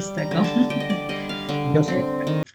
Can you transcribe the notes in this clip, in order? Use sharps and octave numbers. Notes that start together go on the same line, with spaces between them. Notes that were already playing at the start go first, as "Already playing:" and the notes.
Already playing: G3 G5
A#5
D3
A5
D3 G5
D#5
D5
G3 D#5
F5
D3
C4
D#3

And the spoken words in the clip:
z tego. Jasne. E, w ka- W